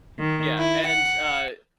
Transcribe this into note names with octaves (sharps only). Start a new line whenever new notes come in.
D#3
E4
F#5